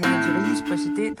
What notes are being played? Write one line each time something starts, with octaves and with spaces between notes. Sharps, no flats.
A2 C4
D4
D4
D4